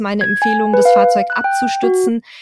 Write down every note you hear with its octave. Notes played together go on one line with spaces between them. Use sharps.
G#6
G#5
B4
F5
F#6
G5
F#4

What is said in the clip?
meine Empfehlung, das Fahrzeug abzustützen,